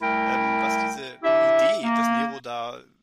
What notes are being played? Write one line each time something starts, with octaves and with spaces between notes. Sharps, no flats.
C2 A3 E4 A#4 G5
D4 E4 G4 E5
A#3